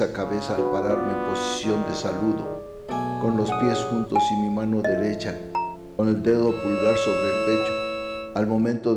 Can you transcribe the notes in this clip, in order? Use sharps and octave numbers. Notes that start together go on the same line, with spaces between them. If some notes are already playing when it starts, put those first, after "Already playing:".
C#3
D4 F#4 B4
B3 F4 D5
D#3
D#3
B1 A3 B3 A4 D5 G#5
F#1 G#4 F#5 D#6
G#5
D#5
A#5
C#5 E6